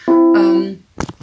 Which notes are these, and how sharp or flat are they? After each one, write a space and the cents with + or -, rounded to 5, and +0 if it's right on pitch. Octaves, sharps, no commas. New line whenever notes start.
C4 +0 E4 +20